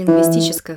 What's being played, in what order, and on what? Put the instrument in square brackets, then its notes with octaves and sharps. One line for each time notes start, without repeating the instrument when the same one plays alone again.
[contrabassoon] E3